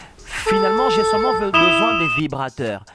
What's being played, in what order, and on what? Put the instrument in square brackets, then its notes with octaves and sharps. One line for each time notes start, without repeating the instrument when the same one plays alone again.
[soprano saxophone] A4
[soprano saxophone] E4 [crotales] D#6 E7 G7